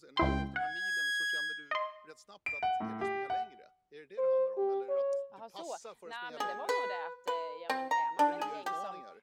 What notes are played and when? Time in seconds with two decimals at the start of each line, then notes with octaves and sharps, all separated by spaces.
0.17 C#2 E4 G5 C6
0.56 F#5 G#6
1.71 D#5 C6
2.46 D7
2.63 F#5
2.80 A2
3.01 G4
3.30 F#5
4.18 C5
4.57 G4
4.89 C#5
6.40 G#4
6.69 B4
7.27 B4
7.70 C4
7.91 A#5
8.19 D4
8.41 G#4
8.66 G4